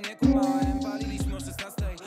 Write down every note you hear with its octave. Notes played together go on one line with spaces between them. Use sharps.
C4 C#4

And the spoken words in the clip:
nie kłamałem. Paliliśmy o 16